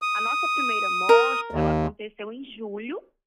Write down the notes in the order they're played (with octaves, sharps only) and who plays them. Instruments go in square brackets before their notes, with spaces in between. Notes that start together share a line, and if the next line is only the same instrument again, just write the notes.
[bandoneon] D#6
[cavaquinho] A#4
[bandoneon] D#2